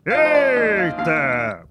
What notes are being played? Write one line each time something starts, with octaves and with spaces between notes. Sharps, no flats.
F5
F3 D#5
C5
D5
D#2 D#5
F5
D#2 F5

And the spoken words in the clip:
Eita!